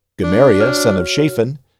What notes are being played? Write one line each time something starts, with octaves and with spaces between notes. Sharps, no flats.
D4
F#4 C#5 F6